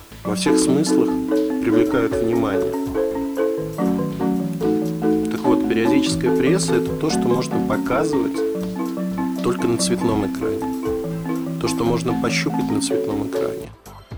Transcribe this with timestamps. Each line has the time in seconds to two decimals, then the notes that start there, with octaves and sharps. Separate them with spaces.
0.25 F#3
0.46 C4 D#4 F#4 A4
0.67 F#3
0.87 C4 D#4 F#4 A4
1.08 C4
1.29 D#4 A4 C#5
1.50 C4
1.70 D#4 A4 C#5
1.92 C#4
2.11 F#4 A4 C#5
2.33 C#4
2.54 F#4 A4 C#5
2.74 C#4
2.94 E4 A4 C5
3.15 C#4
3.37 E4 A4 C5
3.58 D#3
3.78 F#3 A3 C#4 F#4
3.99 D#3
4.19 F#3 A3 C#4 F#4
4.40 E3
4.61 A3 D#4 F#4 A4
4.82 E3
5.02 A3 D#4 F#4 A4
5.23 A3
5.44 C4 D#4 F#4 C#5
5.64 A3
5.85 C4 D#4 F#4 C#5
6.06 E3
6.26 C4 F#4 A4
6.47 E3
6.68 C4 F#4 A4
6.90 D#3
7.10 F#3 A3 C4 F#4
7.31 D#3
7.51 F#3 A3 C4 F#4
7.72 C#4
7.92 E4
7.97 A4
8.13 C#4
8.34 E4 A4
8.55 F#3
8.76 C4 E4
8.97 F#3
9.18 C4 E4
9.38 F#3
9.59 C4 E4
9.79 F#3
10.01 C4 E4
10.21 C4
10.41 E4 A4
10.62 C4
10.83 E4 A4
11.04 E3
11.25 C4 E4
11.46 E3
11.66 C4 E4
11.87 E3
12.09 A3 C4
12.29 E3
12.50 A3 C4
12.70 C#4
12.90 F#4 A4 C#5
13.11 C#4
13.33 F#4 A4 C#5